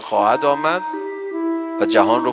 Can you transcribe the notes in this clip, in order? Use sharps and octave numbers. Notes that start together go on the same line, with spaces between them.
D#4
G4
E4
E4
D#4